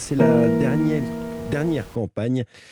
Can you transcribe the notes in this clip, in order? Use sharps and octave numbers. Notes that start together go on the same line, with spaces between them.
E3 A#3 A#4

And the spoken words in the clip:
C'est la dernière, dernière campagne